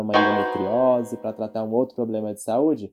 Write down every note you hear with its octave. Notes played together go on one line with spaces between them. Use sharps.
D#4 F#4 B4 C5 G#5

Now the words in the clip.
uma endometriose, para tratar um outro problema de saúde?